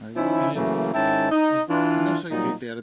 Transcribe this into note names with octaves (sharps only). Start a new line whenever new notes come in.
F3 C#4 D#4 E4
C#3 E3 F#3 A3 A#3
G#2 D#3 C#4 E4 G5 A5
D#4 D#5
E3 D4 F4
A#2 F#3 G3 D#4